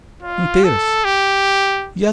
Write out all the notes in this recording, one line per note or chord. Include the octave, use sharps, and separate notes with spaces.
F4
A4
G4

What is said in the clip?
Inteiras. E a